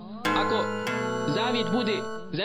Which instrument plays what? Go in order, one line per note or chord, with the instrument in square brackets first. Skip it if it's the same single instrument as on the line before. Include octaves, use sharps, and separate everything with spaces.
[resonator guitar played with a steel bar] G#2 [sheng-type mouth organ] A4 B4 F6
[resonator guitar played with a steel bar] B2 [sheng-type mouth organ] A3 F#6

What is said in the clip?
ako zavjet bude za